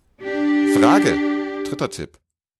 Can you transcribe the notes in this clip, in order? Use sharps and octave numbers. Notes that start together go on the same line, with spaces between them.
D4 G4